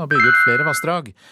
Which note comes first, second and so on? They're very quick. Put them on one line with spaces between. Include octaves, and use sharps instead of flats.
G6 E6 C7 F#6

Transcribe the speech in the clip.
og bygge ut flere vassdrag,